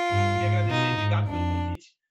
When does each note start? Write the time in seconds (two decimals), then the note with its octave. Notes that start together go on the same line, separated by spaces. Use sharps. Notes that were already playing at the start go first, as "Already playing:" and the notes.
Already playing: F4
0.11 G2
0.40 G#2
0.69 B2 D#4
0.99 G#2
1.29 F2 D4